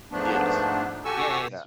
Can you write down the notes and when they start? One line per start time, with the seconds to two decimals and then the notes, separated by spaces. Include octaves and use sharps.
0.12 G#2 F3 A3 B3 D4
1.05 F#4 G4 A4 G#5 C#6 E6